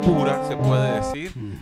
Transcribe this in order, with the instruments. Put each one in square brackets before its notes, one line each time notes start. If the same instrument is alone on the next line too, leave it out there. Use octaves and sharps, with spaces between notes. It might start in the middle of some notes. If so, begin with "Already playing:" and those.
Already playing: [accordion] D3 [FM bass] G3
[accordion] C4
D3
[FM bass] C3 [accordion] G#3
[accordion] C4